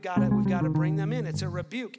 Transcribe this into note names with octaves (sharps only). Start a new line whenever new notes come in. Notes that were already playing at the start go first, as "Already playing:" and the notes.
C2 C3 G#3
G#3
G3
D#3
D#3
G1